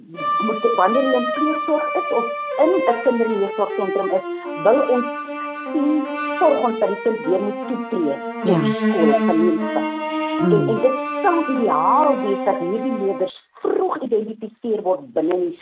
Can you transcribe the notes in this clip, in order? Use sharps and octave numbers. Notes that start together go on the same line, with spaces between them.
D5
D5
D#5
D5
D5
C5
A#4
A4
G4
F4
D4
D4
C4
D4
A4
A#4
C4
A#3
A#3
A3
D#4
D#4
F4
D4
C4
C4